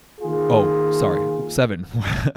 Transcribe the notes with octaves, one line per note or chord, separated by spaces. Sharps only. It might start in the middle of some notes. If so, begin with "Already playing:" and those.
D#3 A#3 F4 G#4